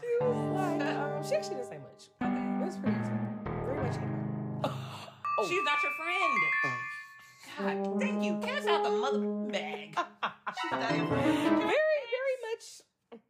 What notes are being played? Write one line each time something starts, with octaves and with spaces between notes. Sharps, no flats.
G#2 D3 G#3 A3 D4 G4
G3 B3
A#2 G#3 A3
D#1
G#2 C3 D#3 G#3
D6
D7
C#6
C7
A6
G3
G#3
G#4
G#3
F#5 A#5 B5 E6
C3
D3 E3 C6 E7
F2 B2 D3 C#4
D4 D#4 D#5
G#3 D#4 E4 D5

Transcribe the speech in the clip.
She was heard like, um, she actually didn't say much. okay. It was pretty expected. Very much hater. her. She's not your friend. God, thank you. Catch out the mother bag. She's not your friend. Very, very much.